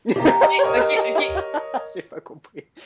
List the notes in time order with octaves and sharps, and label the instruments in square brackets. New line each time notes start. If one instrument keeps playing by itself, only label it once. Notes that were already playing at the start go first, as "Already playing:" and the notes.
[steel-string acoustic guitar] G4 F5 A#5
[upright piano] A#4 C#5 D#5